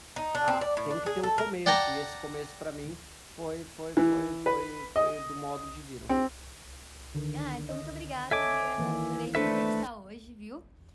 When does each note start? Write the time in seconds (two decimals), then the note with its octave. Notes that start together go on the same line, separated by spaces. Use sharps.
0.16 D#4
0.35 D4
0.48 C4
0.61 D5
0.77 A2
0.91 D4
1.06 G#4
1.23 A4
1.38 A#4
1.66 D5 F#5 G5 A5 A#5
3.97 E3
4.46 B4
4.96 D#5
6.09 C4
7.15 D3 D#3
7.69 D#5
8.31 A4 C#5 D#5 E5 G#5 D6
8.78 D#3 E3 A#3
9.35 A3 D4 A4 B4 C5 E5